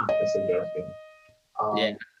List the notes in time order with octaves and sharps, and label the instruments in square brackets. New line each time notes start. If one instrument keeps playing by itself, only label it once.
[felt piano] D#5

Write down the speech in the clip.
It's a good feeling. Um, Yeah.